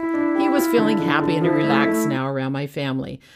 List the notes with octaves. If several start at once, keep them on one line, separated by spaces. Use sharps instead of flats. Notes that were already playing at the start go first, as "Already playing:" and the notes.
Already playing: E4
D4
G4
F4
D3
D3
D3
F3 E4
A3
A3